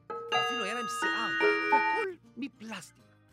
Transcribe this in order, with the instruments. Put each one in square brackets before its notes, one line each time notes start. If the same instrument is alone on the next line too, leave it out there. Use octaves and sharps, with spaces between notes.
[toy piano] A#4
[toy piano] A#4 F#5 [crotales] D#6 G#6 F7
[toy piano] E4 [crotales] F#6 A#6
[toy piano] E4 G#4 B4 [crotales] D7
[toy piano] A5